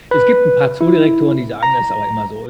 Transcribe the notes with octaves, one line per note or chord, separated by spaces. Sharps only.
B4
E4
A#5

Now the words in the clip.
Es gibt ein paar Zoodirektoren, die sagen das aber immer so.